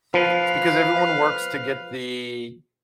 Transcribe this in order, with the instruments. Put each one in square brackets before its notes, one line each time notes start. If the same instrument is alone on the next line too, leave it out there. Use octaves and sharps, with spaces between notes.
[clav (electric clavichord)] F3 [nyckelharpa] B4 F5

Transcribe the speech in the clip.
it's because everyone works to get the